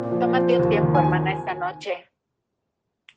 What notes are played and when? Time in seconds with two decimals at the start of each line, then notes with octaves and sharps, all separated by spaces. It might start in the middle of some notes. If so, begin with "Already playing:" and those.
Already playing: A#2 C4
0.12 F3
0.35 C4
0.59 D#2
0.83 D#3
0.95 G#5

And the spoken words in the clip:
Tómate un tiempo, hermana, esta noche,